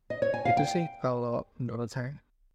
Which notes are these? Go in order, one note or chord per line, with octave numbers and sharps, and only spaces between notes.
D#5
C#5
G#5
F5
G5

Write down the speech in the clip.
itu sih kalau menurut saya.